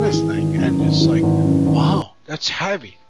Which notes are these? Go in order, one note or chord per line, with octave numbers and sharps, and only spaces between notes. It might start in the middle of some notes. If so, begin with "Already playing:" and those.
Already playing: G#1 G#4
E3
G#1
F#2
G#1
E3
G#1
F#2
G#1